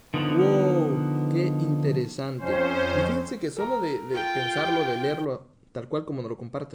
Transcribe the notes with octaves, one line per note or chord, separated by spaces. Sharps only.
D3 D#3 F3 B3
F2 C#4 C5
A4 A#4 A#5
F4 G5
G4